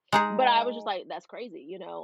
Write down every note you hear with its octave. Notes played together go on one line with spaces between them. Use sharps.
G#3 D#4 G#4 A#5
G#5